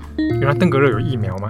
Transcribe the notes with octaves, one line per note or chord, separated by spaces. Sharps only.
D#4
A#2 F4
A#2